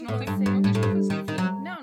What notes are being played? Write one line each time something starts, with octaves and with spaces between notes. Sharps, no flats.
A2
G2
G2
A2
A2
G2
D#3
D#3
F#3